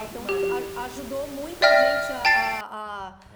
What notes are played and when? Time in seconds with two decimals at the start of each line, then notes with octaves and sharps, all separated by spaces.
0.29 G4
1.62 D5 E5 G5 F6 A#6
2.25 G5 A5 A6 C7 D7